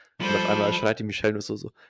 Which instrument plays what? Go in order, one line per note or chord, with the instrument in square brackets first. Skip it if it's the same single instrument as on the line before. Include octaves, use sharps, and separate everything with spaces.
[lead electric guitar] F3 [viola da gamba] G3 A4 C5 [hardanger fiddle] B5